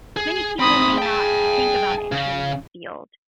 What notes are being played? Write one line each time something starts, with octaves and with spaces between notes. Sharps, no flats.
G#4
C4 D#4 B5 D#6
G#4 G5 A5
C#3